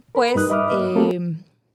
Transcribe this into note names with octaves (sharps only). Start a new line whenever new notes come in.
A#4 B5
G2 G3 D#4 B4 D#6 F#6
D#5 E5 B5 D6 D#6 F6
A#3
A3 A#3 C4 G4 A4